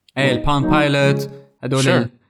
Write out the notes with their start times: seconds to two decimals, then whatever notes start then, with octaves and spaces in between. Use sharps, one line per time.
0.18 B2 G3 B3 D#4
0.60 F#3 A#3 D#4
1.01 C#3 F3 G#3 C#4